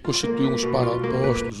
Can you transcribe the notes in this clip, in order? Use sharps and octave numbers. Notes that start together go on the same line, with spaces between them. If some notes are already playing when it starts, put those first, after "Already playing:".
F4
A#3
B4
B2
F4
A#3
B4